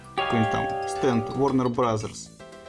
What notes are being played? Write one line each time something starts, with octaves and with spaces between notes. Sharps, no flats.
G4 C#5 D#5 F5 G#5